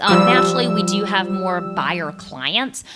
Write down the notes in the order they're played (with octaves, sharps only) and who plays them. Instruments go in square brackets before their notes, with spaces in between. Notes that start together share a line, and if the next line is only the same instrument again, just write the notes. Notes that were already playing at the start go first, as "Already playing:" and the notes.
[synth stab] F3 G3 E6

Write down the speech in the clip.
Um, naturally, we do have more buyer clients.